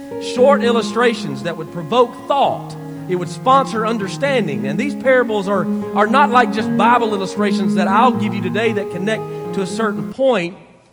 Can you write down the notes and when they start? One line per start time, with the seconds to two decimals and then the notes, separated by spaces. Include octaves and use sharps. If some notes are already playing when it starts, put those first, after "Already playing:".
Already playing: C#4
0.11 A#4
0.38 G#3
0.64 F4
0.90 G#3
1.15 F4
1.41 F4
1.67 C#4
1.94 C#4
2.19 F4
2.45 D#3
2.71 C#4
2.96 D#3
3.23 F3
3.48 F3
3.75 F3
4.01 D#3
4.26 G#3
4.53 G#3
4.78 C#4
5.04 C#4
5.29 C#4
5.55 G#3
5.82 G#3
6.07 G#3
6.33 C#4
6.60 A#3
6.85 C#4
7.10 A#4
7.36 G#3
7.63 G#3
7.88 A#3
8.14 A#2
8.41 A#2
8.66 G#4
8.92 D#3
9.17 G#4
9.44 F3
9.70 G#3
9.95 F3